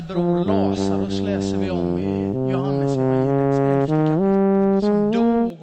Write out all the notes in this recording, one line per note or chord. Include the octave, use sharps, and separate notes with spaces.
F3
G2
G2
G2
F2
G2
C3
C#3
C3
C#3
D#3
G3
G#3
A#3